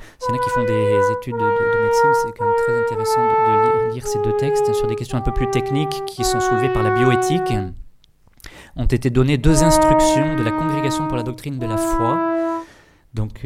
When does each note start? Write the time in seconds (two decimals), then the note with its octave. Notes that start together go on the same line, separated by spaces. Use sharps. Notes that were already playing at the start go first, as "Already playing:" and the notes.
0.24 B4
1.32 A#4
2.41 A#4
2.95 A4
4.04 G#4
5.12 G4
6.20 F#4
9.45 D#4
11.62 E4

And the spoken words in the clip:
s'il y en a qui font des études de, médecine, c'est quand même très intéressant de, lire, ces deux textes. Sur des questions un peu plus techniques qui sont soulevées par la bioéthique, ont été données deux instructions de la Congrégation pour la doctrine de la foi. Donc